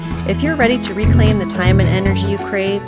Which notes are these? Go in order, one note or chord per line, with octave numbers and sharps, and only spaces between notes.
E2
G#3 F4
F1 D#2
G#3
D#2 A#2
F#2 E3